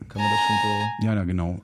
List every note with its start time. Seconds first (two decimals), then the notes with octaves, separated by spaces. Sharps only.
0.17 G#5 A#5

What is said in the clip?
Kann man das schon so. Ja, ja, genau.